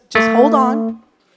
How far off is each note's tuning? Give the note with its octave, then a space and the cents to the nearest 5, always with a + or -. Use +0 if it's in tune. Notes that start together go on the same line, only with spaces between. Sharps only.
A3 +35